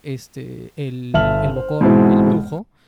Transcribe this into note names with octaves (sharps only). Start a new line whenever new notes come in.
G1 E5 A5 F6 F#7
C5
G#2 B2 E3 G#3 C4 E4